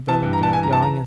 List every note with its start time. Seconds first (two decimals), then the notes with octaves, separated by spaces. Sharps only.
0.08 E3 A5
0.23 G2
0.33 A#5
0.38 E3 A5
0.53 G2 G#5
0.63 A#5
0.68 E3 A5
0.82 A#5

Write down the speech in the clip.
behöver inte, jag har ingen